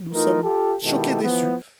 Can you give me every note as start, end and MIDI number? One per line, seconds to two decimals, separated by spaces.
0.12 0.39 52
0.12 0.39 57
0.12 0.39 63
0.12 0.39 65
0.12 0.39 70
0.43 0.74 65
0.43 0.74 67
0.43 0.74 69
0.83 1.23 47
0.83 1.23 51
0.83 1.23 56
0.83 1.23 64
0.83 1.23 67
0.83 1.23 69
1.23 1.55 52
1.23 1.55 53
1.23 1.55 59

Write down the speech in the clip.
Nous sommes choqués déçus.